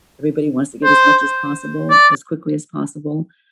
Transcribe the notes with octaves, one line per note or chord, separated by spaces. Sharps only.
C5
D5